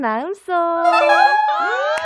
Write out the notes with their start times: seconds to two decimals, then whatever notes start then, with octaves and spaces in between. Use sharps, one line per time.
0.85 F5
0.93 A5
1.01 D5
1.09 G#5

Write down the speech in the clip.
마음속.